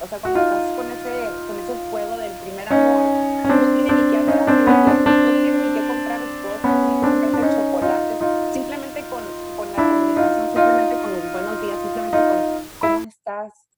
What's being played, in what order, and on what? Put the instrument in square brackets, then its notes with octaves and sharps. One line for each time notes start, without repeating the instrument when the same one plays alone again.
[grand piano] F#4
D#4 F4
C#4 D#4
C#4
C4 D4
C4 D4
C#4 D#4
C4 D4
B3 C#4
C4 D4
C4 D4
B3 C#4
C4 D4
D4
C#4 D#4
D#4 F4
D#4 F4
D4 E4
D#4 F4
D#4 F4
D#4 F4
E4